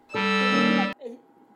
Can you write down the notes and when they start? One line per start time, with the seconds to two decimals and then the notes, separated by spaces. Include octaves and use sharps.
0.14 G3 A4 E6
0.52 D#3 A#3 C#4